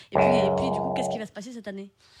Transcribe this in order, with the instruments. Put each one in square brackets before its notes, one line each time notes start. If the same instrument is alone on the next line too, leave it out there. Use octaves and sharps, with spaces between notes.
[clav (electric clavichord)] C#2 F#2